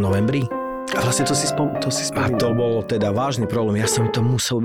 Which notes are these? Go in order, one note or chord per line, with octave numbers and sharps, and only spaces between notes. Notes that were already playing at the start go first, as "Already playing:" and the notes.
A#4
F4 B4
C4 C5
G3 C5
F5
D3
F5
E5
C#4 D#5
D#5
A3 C#5
D#5
D5
F#3 D5
C5
D#3 B4
A2 B4
A#3 A4
G#4
A4